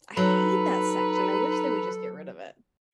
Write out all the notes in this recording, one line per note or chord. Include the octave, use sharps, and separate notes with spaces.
F#3 D#4 A4 B4 A#5